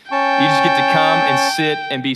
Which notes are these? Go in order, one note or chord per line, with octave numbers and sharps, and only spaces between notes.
C#4 G5 A5 C#6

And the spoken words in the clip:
You just get to come and sit and be